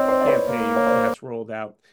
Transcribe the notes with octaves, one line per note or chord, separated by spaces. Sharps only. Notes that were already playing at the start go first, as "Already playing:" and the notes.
Already playing: C4 C#5 D#5
C5 D5
D5
B4 C#5
A#3
C#5
C5 D5